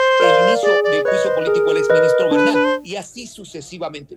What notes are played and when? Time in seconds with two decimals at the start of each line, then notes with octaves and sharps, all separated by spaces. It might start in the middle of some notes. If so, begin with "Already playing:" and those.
Already playing: C5
0.20 A#4 D5 F5
0.63 G#4 D5
0.84 D5
1.04 B4 C#5 D#5
1.25 C5
1.40 B4
1.47 G#4 A#4
1.90 B4 D#5
2.31 D4 B4
2.53 B4
2.64 C5